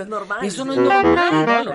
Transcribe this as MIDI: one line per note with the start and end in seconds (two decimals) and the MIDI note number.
0.76 0.87 47
0.90 1.02 67
1.03 1.13 40
1.16 1.29 65
1.30 1.43 51
1.47 1.59 58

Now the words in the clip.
es normal, Eso no es normal, ¿no? Lo